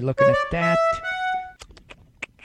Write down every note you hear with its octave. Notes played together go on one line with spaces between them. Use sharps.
C#5
D5
E5
F#5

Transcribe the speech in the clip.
Looking at that.